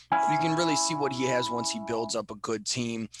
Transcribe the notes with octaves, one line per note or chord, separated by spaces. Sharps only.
C#4 E4 G#5